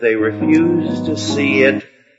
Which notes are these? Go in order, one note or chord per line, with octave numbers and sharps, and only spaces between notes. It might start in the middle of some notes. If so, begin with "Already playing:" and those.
G#2
D#3 F#3 B3
G#2
D#3 F#3 B3
G#2
D#3 G#3 C#4 E4
G#2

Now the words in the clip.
they refuse to see it